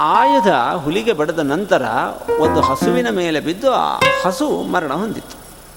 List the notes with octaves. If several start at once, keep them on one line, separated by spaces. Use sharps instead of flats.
A#5
A#4
F2
C6
F3
C5 C#5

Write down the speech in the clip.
ಆಯುಧ ಹುಲಿಗೆ ಬಡದ ನಂತರ ಒಂದು ಹಸುವಿನ ಮೇಲೆ ಬಿದ್ದು ಆ ಹಸು ಮರಣ ಹೊಂದಿತ್ತು.